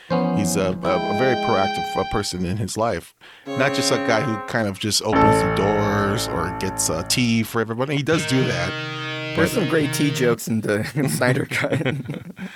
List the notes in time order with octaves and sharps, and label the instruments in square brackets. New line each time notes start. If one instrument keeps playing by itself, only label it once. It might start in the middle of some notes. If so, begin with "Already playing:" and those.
[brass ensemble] E3 [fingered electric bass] F3 [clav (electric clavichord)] B3 C#4 C5
[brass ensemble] G#3 [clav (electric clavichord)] E4 [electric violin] G5
[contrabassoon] C#3 [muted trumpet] C4 [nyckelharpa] C#5
[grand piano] A1 A4
[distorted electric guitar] D#3
[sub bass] C3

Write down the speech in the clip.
He's a, a, very proactive uh, person in his life, not just a guy who kind of just opens the doors or gets uh, tea for everybody. He does do that. There's But, some great tea jokes in the in Snyder cut.